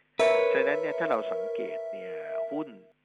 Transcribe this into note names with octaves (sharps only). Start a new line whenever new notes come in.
A#4 B4 C#5 E5